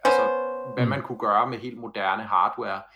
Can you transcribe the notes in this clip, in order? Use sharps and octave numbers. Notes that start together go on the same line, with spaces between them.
B3 C#4 C5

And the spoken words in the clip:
Altså, hvad mm. man kunne gøre med helt moderne hardware.